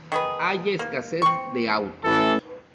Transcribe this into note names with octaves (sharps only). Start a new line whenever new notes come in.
D#3 G#4 B4
A#3
C4 C#6
A1 E3 A4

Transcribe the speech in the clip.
haya escasez de autos.